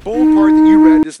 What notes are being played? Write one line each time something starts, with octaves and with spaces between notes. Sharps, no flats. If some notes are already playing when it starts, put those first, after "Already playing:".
D#4